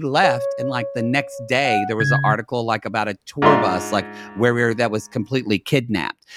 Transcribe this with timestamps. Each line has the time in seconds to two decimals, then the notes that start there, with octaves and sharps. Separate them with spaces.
0.23 C#5
1.65 F#5
2.00 C#3 G#6
3.42 G#2 D4 F4 E5 C6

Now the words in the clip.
left, and like the next day, there was an article like about a tour bus, like where we were that was completely kidnapped.